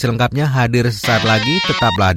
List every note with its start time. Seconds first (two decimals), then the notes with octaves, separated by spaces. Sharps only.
1.05 E2
1.27 C4
1.43 A#4
1.64 F#3
1.79 A#5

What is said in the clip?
selengkapnya hadir sesaat lagi, tetaplah